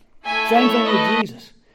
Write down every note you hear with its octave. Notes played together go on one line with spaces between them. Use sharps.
A3 E4 A4 E5 G#5
C#5 E5
B4 D#5